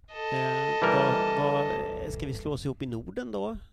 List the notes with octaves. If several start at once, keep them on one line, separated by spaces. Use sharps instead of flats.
A4 D#5
E3 G3 A#4